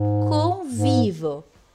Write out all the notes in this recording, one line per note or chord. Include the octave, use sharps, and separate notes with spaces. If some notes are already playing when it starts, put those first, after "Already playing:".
Already playing: G#2
G#2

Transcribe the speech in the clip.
convivo.